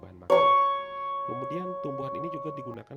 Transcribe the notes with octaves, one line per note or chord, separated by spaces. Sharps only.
C#5 C#6